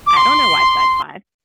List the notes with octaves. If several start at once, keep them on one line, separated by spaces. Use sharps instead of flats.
D6
C6